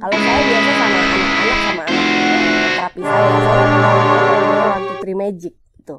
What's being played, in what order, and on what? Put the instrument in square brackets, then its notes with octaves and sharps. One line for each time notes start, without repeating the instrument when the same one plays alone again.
[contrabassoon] C#2 [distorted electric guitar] G#3 E4
[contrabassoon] F1 [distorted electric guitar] F#4 C5
[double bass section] A#2 [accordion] D3 G#3 D4 [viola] G4 C#5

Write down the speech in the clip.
Kalau saya biasa sama anak-anak sama anak uh, terapi saya, saya lakukan yang namanya one two three magic.